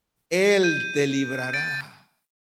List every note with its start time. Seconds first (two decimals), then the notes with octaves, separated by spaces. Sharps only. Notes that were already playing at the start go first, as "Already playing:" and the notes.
0.63 G6 D#7
1.53 A6 D7